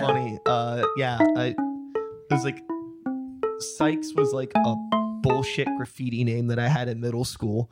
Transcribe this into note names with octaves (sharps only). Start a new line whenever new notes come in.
A4 G#5
A4 E6
A4 D#6
D#4 E5
C#4
A4
E4 F#5
E4
C4
A4
D#4
G#4
A3 G#5
A3 C6
G#4 A5
C#4 G#5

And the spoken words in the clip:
funny. Uh, yeah, I, it was like Sykes was like a bullshit graffiti name that I had in middle school.